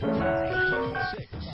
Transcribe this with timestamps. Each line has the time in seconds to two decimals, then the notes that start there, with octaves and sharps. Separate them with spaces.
0.02 E3 G#3 A3 C#4 D4
0.19 E4 C#5 E5 F#5
0.50 F#4 F#6
0.72 C4 A#4 D5 C#6
0.95 F#5 G5 C#6 G6